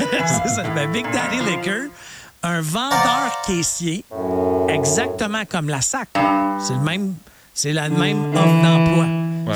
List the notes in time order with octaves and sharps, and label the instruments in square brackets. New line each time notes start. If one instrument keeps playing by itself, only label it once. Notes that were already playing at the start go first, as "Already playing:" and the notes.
[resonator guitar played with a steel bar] B4
E3
F5
A2
A#2
F2
F3
[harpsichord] C5 D5 F5 F#5 A5 A#5
[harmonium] F#2 [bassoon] A2
[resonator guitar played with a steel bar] G2
[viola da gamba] D3
E3